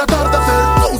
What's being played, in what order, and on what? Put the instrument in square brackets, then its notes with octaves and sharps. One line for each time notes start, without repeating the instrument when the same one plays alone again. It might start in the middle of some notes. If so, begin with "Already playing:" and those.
[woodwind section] G2 A5 B5 E6